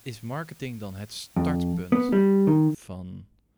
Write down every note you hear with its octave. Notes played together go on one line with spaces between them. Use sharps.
F2
B3
G3
D#3